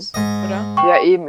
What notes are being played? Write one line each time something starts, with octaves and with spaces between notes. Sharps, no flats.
G#2 D#5
G5 C#6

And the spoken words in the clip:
So, oder? Ja, eben.